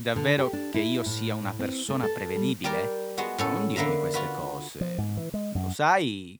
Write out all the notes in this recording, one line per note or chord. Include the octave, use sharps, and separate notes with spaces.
D3
G4
D4
E4
A2
C4
A3
A4
G3
G3 G4 A#4 D5
G#3 B3 F#4
A2 C#4 A4
D3 A#3 B4 E5 A#5
F4 F#4 B4
F3
G#2
E3
G#3
F#2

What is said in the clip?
davvero che io sia una persona prevedibile? Non dirmi queste cose. Lo sai